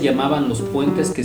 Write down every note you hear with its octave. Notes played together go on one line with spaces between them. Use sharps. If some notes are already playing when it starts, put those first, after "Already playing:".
Already playing: F#3
G3
F#3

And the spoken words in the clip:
llamaban los puentes que